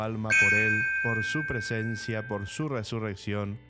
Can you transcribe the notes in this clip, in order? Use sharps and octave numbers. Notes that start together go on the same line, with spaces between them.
G6 C#7 D#7